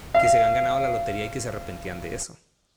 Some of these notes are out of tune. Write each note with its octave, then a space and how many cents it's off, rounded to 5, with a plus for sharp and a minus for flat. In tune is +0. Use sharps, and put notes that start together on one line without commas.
F5 -35